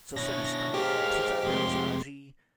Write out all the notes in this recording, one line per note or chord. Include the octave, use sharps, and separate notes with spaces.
B2 C#4 D4 E4 C#5 A#6
D#2 G#2 G4 G#4 C5 F5
F2 C3 G#3 C6